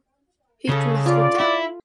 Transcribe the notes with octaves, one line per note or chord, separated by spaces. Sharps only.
C#3 A4 D#5
F4 D5
E4